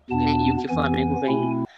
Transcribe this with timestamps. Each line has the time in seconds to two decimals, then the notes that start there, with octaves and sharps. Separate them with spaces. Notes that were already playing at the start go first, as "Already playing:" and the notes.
0.10 E2 B2 B3 D4 A5
0.69 F2 E3 B3 G#5
1.27 B2 A3 C4 E4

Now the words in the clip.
né, e o que o Flamengo vem